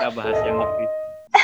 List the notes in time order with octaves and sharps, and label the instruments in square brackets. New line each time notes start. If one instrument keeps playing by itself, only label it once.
[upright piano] A4
D#5
A4
C6
D#5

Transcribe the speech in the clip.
Kita bahas yang lebih